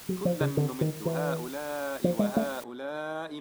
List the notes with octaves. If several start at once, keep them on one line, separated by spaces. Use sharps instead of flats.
F#3
F3
C#3
D3
D#3
E3
F3
G#3
A3